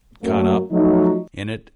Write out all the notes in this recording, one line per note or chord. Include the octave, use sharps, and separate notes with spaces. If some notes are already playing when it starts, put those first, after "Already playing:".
F#2 F#3 A3 A#3
F3 F#3 A3 D#4